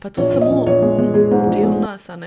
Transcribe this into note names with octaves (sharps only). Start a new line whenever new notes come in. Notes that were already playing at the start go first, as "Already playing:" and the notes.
A#1 C#5
A#1
D#5
A#1
A#1 C#5
G#3
G#3
G#3 G#4
G#2
G#4
A#1
G#3